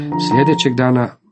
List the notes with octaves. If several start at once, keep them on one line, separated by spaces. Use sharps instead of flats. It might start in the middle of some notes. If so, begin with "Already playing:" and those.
Already playing: D3
F3 A#5
A#5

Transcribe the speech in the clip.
sljedećeg dana